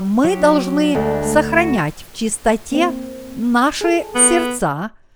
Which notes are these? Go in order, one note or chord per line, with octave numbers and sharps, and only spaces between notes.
F#3 G4
D2 G#3 A3 D4
F#4
A#3 C4
G#4 A4
B3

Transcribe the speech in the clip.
мы должны сохранять в чистоте наши сердца,